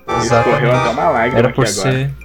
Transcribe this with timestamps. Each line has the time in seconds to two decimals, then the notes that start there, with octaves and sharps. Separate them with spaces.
0.08 A#2 E3 G4 A4 D6
0.30 G#4 C5 D5 G#5
0.73 E3 D#4 G4 A#4 D6 D#6
0.97 A4